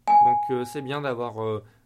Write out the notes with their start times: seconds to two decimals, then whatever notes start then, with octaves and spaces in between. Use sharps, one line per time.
0.08 G#5